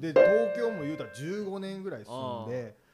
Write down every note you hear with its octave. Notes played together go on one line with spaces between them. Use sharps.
C5 D5